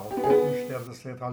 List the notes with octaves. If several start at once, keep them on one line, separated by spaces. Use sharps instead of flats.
G4
B3
G#4
B3